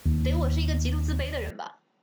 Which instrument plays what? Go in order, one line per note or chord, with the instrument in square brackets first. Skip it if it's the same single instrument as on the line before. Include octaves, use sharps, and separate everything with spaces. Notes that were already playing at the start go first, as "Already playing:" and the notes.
[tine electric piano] D#2